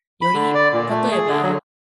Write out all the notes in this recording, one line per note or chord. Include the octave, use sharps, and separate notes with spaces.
B5
D3
D5
A#2
A3
G#4
D3
F#3